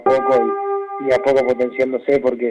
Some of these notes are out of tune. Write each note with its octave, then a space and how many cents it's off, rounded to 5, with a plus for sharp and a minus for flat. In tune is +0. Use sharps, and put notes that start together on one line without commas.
G4 +25